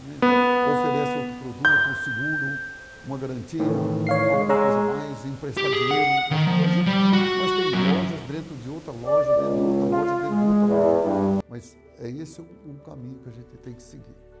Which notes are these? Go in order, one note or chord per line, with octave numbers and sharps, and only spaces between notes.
B3
G6
A2 D#3 E3
C#5 F5 C7
G#3
G#3 C#5 A#5 E6
G4
G#4
F#5
D#3
F3
G3
F#4
F#2
D5
C#2
F4
G#3
E2
G2